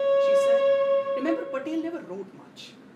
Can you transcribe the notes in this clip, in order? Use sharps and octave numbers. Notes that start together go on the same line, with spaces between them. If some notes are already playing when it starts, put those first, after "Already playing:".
Already playing: C#5